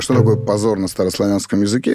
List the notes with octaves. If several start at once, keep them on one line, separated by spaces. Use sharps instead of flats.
A2 C3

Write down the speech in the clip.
Что такое позор на старославянском языке?